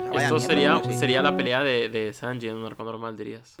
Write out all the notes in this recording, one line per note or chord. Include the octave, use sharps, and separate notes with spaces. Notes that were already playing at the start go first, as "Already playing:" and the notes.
Already playing: F#4
B2
F#3 B3 D4
B2
F#3 C#4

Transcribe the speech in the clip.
O sea, vaya Esto mierda, sería, sí sería la pelea de, de Sanji en un arco normal, dirías.